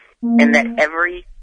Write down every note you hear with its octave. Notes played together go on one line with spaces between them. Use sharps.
A#3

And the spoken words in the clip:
And that every